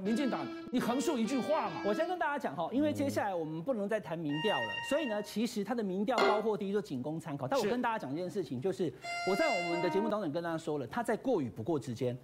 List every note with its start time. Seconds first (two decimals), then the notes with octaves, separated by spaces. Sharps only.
0.06 E4
0.83 A#4
1.25 G4
1.66 E4
2.69 G#2
4.31 A#5
6.18 G4 E5 F5
9.03 F5
9.71 D#4